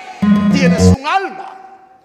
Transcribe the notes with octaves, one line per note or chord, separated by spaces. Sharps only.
G#3
G#3
F3
E5
F#2